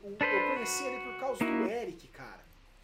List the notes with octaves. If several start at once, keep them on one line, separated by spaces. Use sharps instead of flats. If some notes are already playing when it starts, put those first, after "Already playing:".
D4 A4 B4 C5 B5
F#4
A#3 D#4 E4 F#4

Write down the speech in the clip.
o- eu conheci ele por causa do Eric, cara.